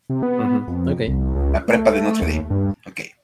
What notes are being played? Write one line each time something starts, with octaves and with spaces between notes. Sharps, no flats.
C3
B3
F2
C2
C#2
A3
D#2
G2